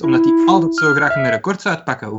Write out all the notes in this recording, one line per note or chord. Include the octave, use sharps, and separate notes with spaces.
E4
F6
E5